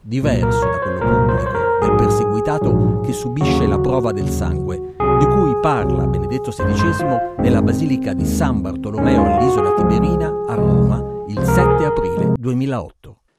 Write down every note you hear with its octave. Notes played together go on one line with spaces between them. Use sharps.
C2 A#2 F#3
A#4
C#5
C5
C2 A#2 F#3 A#4
C5
C#5
C5
A#4
A#1 G#2 F#3 G#4
A#1 G#2 F#3
D#2 C#3 F#3 F#4
D#2 C#3 F#3
C2 C3 F#3 G#4
C2 C3 F#3
G#1 F#2 D#3 G#3 C5
C5
F4
G#1 F#2 D#3 G#3 C4
D#2 D#3 G#3
D#2 D#3 G#3 C#4
F4
F#4
G#4
C2 C3 F3 G#3
C2 C3 F3 G#3
C#2 C3 F3 G#3 C5
A#4
G#4
A#4
C3 F3 G#3